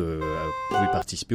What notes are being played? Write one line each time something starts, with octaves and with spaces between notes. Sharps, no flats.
C5
G4 F#5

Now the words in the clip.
euh, pouvait participer